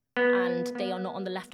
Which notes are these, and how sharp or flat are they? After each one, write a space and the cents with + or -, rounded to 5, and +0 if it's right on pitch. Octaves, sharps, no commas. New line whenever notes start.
B3 -10
B3 -35